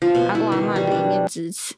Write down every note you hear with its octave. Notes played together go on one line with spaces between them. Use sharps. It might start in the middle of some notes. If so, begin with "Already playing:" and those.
F3
B2
E4
D#3
G3
D4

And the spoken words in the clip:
阿公阿妈的一面之词。